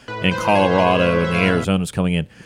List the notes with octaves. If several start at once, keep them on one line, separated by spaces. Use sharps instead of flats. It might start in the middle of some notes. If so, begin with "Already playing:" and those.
A2 B4
C5
F3
C5
C#5
C5
G#3 C#5
E5
A2
E5
F5
B2 E5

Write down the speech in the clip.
and Colorado and the Arizonas coming in.